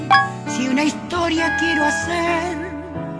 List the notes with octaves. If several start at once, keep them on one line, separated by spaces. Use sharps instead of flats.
G5 C#6 G#6
G#5